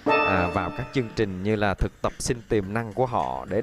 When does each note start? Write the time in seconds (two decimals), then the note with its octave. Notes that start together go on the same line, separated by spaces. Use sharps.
0.06 D4 A4 D#5 A5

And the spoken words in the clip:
à, vào các chương trình như là thực tập sinh tiềm năng của họ để